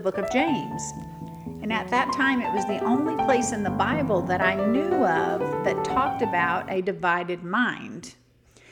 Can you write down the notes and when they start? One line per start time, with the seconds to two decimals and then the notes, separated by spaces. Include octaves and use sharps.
0.14 D5
0.23 E5
0.31 F#5
0.39 G5
0.47 D3 A5
0.71 D2 A5
0.96 E3
1.21 E3
1.46 E2
1.71 F#3
1.95 B3 B5
2.09 C6
2.20 B3 B5
2.44 B3 A5
2.57 G5
2.69 B3 E5
2.81 G4
2.94 C3 G4
3.06 A4
3.18 A3 G5
3.30 G5
3.43 G1
3.67 G1
3.92 E3
4.17 F#2
4.42 G3 E5
4.59 D5
4.66 G3
4.75 G4
4.91 C4 F#4
5.15 E4 G4
5.40 D3 B4
5.53 A4
5.65 F#3 G4
5.78 A4
5.90 A1 F#5
6.06 G5
6.15 A1
6.23 A5
6.39 F#1 F#5